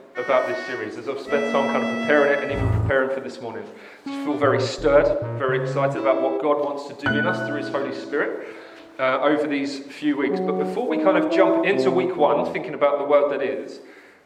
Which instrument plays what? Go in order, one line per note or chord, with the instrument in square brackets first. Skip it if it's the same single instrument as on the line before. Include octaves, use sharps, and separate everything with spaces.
[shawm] F#4
[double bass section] A#3 [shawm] E5
[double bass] A1 F2
[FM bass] C#4
D4
A#2
D#1
A#2
C#3
E4
[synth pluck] B2 A3 [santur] E4 [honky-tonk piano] F#6
[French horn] F#3
D#4
E4
C3
E2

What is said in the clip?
about this series as I've spent time kind of preparing it and even preparing for this morning. Just feel very stirred, very excited about what God wants to do in us through His Holy Spirit. Uh, over these few weeks. But before we kind of jump into week one, thinking about the world that is,